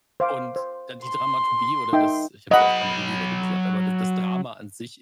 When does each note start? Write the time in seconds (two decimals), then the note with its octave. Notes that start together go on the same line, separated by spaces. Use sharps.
0.20 C5 F5 D6
0.56 C5
1.06 C6
1.93 D#4 E5 G5
2.51 F#3 D#5 F#5 B5